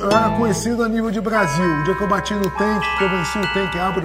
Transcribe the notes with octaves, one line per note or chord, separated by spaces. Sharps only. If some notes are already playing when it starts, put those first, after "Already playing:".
A2 E3 G#3 A5
B5 E6 G#6 C#7 D#7
C6 G6 A#6
G#5 A5 D6 G#6
D6 B6 D#7 E7 F#7 G7
A#5 F6 F#6 C#7 F7
A#5 F#6 B6 E7 F#7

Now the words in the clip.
eu, era conhecido a nível de Brasil. O dia que eu bati no tanque, que eu venci o tanque Abra,